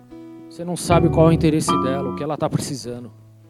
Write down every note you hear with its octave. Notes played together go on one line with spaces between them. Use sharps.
D#1 D2 F#4 D7
F#2 F4 B5 D6 E6 G7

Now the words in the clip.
Você não sabe qual é o interesse dela, o que ela está precisando.